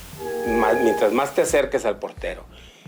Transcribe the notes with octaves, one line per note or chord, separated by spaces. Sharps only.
F#1 A#3 G4 G#4 G#5